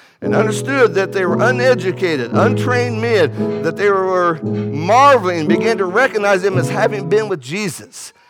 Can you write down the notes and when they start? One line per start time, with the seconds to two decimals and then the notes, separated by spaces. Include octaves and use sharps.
0.22 B2 G#3 D4 G#4
1.28 B2 F#3 A3 E4
2.32 A2 E3 G#3
3.37 E3 A3 E4 G#4
4.42 A2 E3 G#3
5.47 F#3 A3 E4 A4
6.52 C#3 E3 B3